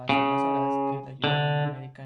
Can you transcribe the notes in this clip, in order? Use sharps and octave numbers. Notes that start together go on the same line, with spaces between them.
C#3
D3